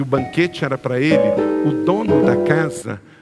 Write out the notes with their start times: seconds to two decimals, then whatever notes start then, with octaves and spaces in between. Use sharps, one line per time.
0.17 D#5 F#5
1.10 G#3 B4 C#5 D5
1.37 D#4 G4 A4
2.08 D#4 E4 G#4 B4
2.22 G3 F4 B4 E5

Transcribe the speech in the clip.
o banquete era para ele, o dono da casa